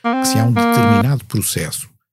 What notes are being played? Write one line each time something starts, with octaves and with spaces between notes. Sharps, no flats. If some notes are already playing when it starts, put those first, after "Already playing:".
A#3
C4
A#3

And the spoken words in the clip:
que se há um determinado processo